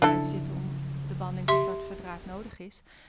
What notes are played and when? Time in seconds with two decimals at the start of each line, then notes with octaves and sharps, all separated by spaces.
0.02 C#3 F3 F#3 D4 E4 A4
1.48 G4 E5 C6